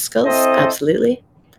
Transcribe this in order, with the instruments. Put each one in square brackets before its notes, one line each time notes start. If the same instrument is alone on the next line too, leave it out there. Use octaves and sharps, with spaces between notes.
[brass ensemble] C4 E4 A4 C5 D#5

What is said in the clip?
skills. Absolutely.